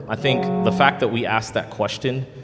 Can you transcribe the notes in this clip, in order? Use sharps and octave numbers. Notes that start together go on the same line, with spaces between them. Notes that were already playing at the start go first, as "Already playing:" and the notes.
C#3 F#3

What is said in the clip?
I think the fact that we ask that question